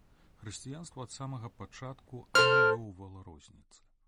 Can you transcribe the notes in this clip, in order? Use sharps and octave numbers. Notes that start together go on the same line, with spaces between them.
A4 C5 F6